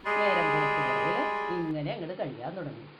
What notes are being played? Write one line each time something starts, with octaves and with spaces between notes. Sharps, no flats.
G3 G#3 G#4